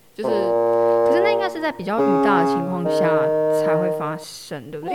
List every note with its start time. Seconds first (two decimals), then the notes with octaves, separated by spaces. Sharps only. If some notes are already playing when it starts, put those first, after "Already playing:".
0.24 C3
0.29 A#2
1.99 C#3
2.85 D#3